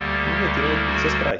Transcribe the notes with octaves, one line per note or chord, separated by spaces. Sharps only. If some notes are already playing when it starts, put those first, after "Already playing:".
Already playing: D2 D3 G3 A#3 G4
E4
F#4